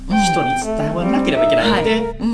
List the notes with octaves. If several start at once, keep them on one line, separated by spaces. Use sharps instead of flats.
G5
A3
G3 C4
D#4 E5
A#4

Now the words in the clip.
人に伝わらなければいけないので、うんはい。